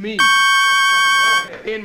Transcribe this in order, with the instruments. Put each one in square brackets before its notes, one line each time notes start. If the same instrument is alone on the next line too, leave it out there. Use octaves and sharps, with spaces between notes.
[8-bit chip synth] C#6 G6